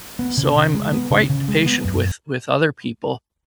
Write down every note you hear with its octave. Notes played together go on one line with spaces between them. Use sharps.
B3
C#3
C#3
G#3
B3
C#3
C#3
G#3
B3
F#2